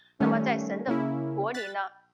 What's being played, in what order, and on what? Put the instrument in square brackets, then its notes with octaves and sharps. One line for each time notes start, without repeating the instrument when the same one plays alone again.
[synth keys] D#3 G3 A3 C#4
C#3 A#3 C#4 E4
F#6 A6 B6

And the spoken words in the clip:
那么在神的国里呢，